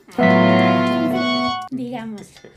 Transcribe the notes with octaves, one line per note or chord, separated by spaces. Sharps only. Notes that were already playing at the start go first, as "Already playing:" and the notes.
A2 F#3 B3 F4 E5 B6
F#5 C#6